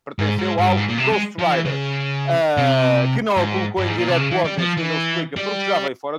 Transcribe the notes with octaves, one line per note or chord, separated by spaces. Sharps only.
G#2
G#2
G#2
G2
G#2
A#2
C3
G#3
F3
E3
C#3
C3
G#2
G2
G#2
A#2
C3
C#3
E3
G3
F3
E3
G3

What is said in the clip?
Pertenceu ao Ghost Rider, uh, que não a colocou em direto ontem, segundo ele explica, porque já veio fora